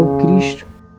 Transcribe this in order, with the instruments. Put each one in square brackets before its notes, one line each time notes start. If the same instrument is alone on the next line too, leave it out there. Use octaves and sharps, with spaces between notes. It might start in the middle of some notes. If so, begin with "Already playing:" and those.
Already playing: [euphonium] C#3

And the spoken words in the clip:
o Cristo,